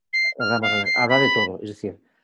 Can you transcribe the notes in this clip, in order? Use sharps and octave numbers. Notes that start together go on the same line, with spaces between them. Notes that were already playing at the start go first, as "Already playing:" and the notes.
C7
F6
F5
C7
B5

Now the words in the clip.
vamos a ver, habrá de todo, es decir,